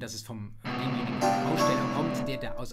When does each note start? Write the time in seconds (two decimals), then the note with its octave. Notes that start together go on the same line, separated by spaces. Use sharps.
0.65 C#2 B2
1.21 D4 F4 G4
1.58 D4 E4 C#5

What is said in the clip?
dass es von demjenigen als Aussteller kommt, der da aus,